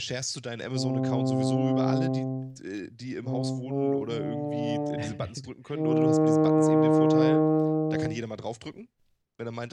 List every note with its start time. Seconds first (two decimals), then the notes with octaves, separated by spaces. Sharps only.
0.73 C3
3.24 C3
3.66 C#3
4.08 D3
5.75 D#3